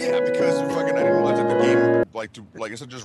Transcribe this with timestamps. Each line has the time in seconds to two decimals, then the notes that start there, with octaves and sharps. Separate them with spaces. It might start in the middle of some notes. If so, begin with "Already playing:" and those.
Already playing: E3 B3 C#5
0.09 B4
0.39 E3 A#3 C#4
0.69 C#5
0.99 A#2 G#3 C#4
1.29 D#5
1.50 B4
1.59 A#2 A#3 C#4 C#5